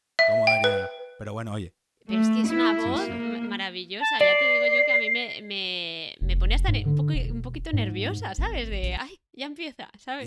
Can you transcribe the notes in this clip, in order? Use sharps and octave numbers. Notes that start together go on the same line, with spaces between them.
E5
G5
B4
A3
E4
A#3
A5
D5 C7
F1
G#2
D3
E1
G#2
G#1
A1